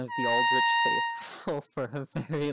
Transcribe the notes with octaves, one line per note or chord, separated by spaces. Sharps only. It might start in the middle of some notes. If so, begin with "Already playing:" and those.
A#5